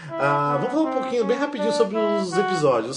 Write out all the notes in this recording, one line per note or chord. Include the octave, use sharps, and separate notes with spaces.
E4
B3
C4
C#4
D4
E4
F#4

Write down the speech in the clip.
ah, vamos falar um pouquinho, bem rapidinho, sobre os episódios.